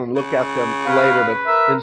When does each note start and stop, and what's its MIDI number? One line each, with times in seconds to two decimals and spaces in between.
0.15 1.54 49
0.86 1.77 71
0.86 1.26 77
1.47 1.77 70
1.47 1.72 76